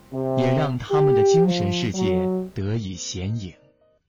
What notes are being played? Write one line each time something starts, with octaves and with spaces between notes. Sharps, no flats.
C3
G4
F3
F#3